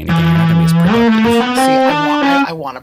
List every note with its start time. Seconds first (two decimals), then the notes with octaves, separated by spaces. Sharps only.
0.09 E3
0.91 A#3
1.07 A3
1.25 A#3
1.40 B3
1.57 C4
1.90 D4
2.23 C#4